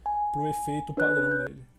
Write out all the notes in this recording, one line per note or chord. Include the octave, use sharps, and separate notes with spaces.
G#5
D4 B4 C#5 F#6
G6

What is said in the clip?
pro efeito padrão dele.